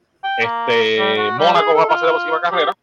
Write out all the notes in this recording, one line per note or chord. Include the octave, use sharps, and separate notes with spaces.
G5
A#3
G3
F#4
G3
G#4
A4
F4
G4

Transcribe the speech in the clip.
Este, Mónaco va a pasar la próxima carrera.